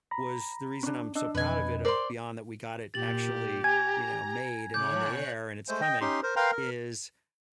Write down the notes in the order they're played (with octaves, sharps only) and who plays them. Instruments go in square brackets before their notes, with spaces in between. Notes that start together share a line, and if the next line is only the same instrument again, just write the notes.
[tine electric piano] A#5 B5 A#6
[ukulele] C#4 D4
[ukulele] D4 [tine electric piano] D#5 E6
[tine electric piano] F2 B2 D#5 [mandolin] B4 G#5
[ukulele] A#4 C5 [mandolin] D5 C6
[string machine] A#2 [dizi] G4 [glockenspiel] A6 F#7
[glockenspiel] G#5 [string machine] A#5 [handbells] G#6
[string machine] C#5 F#6 [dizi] D6 [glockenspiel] G6
[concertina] G#3 A3 C5
D#5 G5
C#4 D#4 G4 C6
A#4 C5
A#4 B4 F5 G5 A#5 C6
A#4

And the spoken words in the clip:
was the reason I'm so proud of it. uh, Beyond that, we got it actually, you know, made and on the air, and it's coming. Is